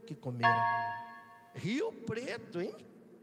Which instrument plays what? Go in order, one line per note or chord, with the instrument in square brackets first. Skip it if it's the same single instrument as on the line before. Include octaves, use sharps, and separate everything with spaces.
[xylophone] F5 A#5 C#6 G#6 A6